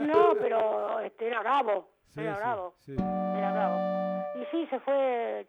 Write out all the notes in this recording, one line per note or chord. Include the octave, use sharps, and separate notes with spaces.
G#4 A4
F#3 A#3 D4 D5 F#5